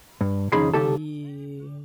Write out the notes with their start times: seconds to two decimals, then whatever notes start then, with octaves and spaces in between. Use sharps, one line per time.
0.21 G2
0.52 F2 C#3 D#4 G#4 B5 C6
0.74 C2 C#3 G4 A4 A5